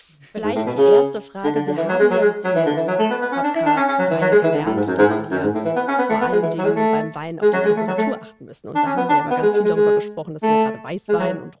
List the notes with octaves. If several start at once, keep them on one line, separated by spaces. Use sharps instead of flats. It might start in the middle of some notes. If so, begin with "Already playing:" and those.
G#2
A2
B2
C#3
D3
D3
D3
E3
F#3
G#3
F#3
G#3
F#3
E3
D3
E3
F#3
A3
B3
B3
C#4
D4
E4
D4
C#4
C#4
F#3
E3
F#3
G#3
E3
D3
A2
G#2
F#2
G#2
A2
F#2
G#2
A2
E3
B3
C#4
B3
A3
B3
G#3
E3
F#3
G#3
A3
G#3
F#3
G#3
A3
F#3
A3
D4
C#4
B3
D4
B3
G#3
G#3
G#3
G#3
A3
G#3
F#3